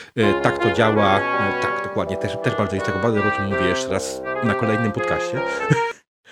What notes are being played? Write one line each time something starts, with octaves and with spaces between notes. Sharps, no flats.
C#2 F4
F4
C#2 F4
D4
B2 C#4
G3
G3
E3
D#3 D4
G3 F#4
C2 G4
C3 G4
C2
C3 G4
G#4
G4
F3 G4
F3 G#4
C#2 A#4
A4
A#4